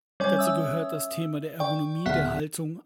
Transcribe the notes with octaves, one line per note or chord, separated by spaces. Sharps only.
G3 C#4 D5 G#5
E5 D#6 E6
D5 G5 C#6
D1 B3 E5 F#5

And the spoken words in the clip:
dazu gehört das Thema der Ergonomie der Haltung